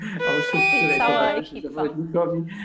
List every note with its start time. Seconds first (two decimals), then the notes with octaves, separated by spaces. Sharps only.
0.21 B4
0.53 G4 D#7
1.04 D4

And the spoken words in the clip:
osób, Czyli które towarzyszą zawodnikowi,